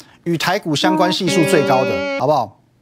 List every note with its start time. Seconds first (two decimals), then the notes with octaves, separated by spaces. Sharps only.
0.83 D#4
1.28 G3 C#4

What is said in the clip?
与台股相关系数最高的，好不好？